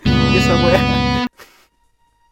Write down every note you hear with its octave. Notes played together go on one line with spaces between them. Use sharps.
C#2 G2 A#2 B3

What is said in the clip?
¿Qué esa weá?